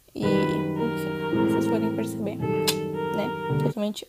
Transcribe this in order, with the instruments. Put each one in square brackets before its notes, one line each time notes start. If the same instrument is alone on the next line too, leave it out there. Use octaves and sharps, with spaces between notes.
[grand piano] F#2 D#3 G3 [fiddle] B4
[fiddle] A#4
[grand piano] A2 E3 G#3 C4 E4
[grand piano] F#2 D#3 G3 [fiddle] A4
[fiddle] A#4
[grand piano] D3 G3 A#3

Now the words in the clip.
E, enfim, vocês forem perceber, né? Totalmente